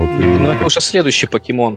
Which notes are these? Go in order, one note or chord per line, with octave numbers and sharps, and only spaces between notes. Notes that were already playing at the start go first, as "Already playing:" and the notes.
Already playing: F4
A2
A#2